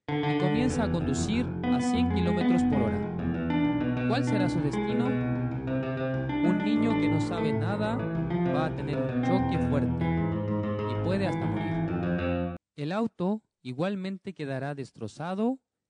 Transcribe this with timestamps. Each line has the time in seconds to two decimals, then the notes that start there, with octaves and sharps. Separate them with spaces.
0.08 D3
0.23 D3
0.40 D3
0.54 F1
0.70 E2
0.86 F1
1.01 E2
1.17 F1
1.32 F1
1.47 F1
1.64 B3
1.79 B3
1.94 F2
2.10 G#3
2.26 G#3
2.41 B3
2.57 F1
2.73 G#3
2.87 F1
3.02 F1
3.19 E2
3.34 E2
3.50 D4
3.65 B1
3.80 B2
3.97 B2
4.12 B2
4.27 D4
4.43 C2
4.58 C2
4.73 G#3
4.89 B2
5.05 B2
5.21 C2
5.35 C2
5.51 C2
5.67 C3
5.83 C3
5.97 C3
6.14 C2
6.29 D4
6.44 G#3
6.60 D4
6.76 A1
6.90 D4
7.07 A2
7.22 A1
7.38 A3
7.53 A2
7.69 A1
7.85 A1
7.99 E3
8.15 C2
8.30 F3
8.45 C3
8.61 C2
8.78 C2
8.93 C3
9.09 B2
9.23 C4
9.39 E2
9.55 B2
9.70 E2
9.85 E2
10.01 E3
10.17 G#2
10.32 G#2
10.48 G#2
10.63 G#2
10.79 G#2
10.95 G#1
11.10 G#1
11.25 E3
11.41 G#1
11.57 E3
11.71 G#1
11.88 F2
12.03 F2
12.18 F2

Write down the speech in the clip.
y comienza a conducir a 100 kilómetros por hora, ¿cuál será su destino? Un niño que no sabe nada va a tener un choque fuerte y puede hasta morir. El auto igualmente quedará destrozado